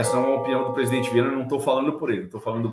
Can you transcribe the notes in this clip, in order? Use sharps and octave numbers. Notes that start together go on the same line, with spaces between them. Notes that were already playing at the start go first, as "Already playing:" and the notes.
B4 C5 G#5 A#5 D6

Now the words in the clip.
Isso não é uma opinião do presidente Vieira, não estou falando por ele, estou falando